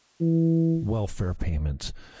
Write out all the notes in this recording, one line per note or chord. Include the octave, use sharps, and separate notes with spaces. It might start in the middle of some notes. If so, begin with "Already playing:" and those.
E3